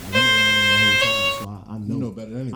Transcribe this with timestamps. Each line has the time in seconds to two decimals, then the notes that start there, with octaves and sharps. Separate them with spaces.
0.14 C5
1.01 C#5